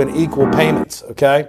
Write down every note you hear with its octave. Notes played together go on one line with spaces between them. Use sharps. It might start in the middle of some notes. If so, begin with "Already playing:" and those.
Already playing: D#2 D#3 G#3 C4
B2 G3 A#3 D#4 F#4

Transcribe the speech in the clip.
in equal payments, okay?